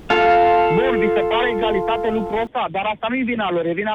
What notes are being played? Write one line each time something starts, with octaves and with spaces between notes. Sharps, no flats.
F4 A4 F5